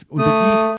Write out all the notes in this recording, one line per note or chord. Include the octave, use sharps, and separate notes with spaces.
A3 D#6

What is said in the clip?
Unter die